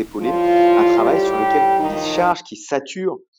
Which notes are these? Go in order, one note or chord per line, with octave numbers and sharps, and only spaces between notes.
A2 F3 G3 F4
G3 G4
A2 D#3 F3 D#4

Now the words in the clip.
épaulés, un travail sur lequel il charge, qui sature